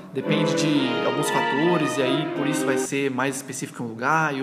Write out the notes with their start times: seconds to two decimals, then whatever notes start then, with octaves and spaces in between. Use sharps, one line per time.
0.23 E3 G#3 D4 B4 C5
0.72 F4 G#4 A#4 D#5
1.26 A#3 A#4 A5 B5
1.66 F#4 D#5
2.00 E4 F4
2.34 C4 D#4 G4